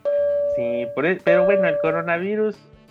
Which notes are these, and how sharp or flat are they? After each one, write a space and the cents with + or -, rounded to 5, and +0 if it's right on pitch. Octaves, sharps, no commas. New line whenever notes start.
D5 -30
D5 -20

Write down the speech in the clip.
Sí, por e- pero bueno, el coronavirus,